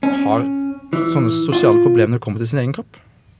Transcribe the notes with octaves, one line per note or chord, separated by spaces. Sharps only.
C#4
E3
F4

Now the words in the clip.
har sånne sosiale problemer når det kommer til sin egen kropp.